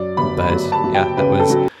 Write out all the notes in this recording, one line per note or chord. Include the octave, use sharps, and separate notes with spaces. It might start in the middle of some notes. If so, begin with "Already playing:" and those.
Already playing: F#2 D5
G1 B5
F#3 B5
A5
F#3
G5
C#3 B4
A4
F#3